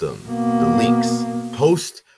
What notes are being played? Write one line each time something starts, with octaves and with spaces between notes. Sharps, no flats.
B2 A#3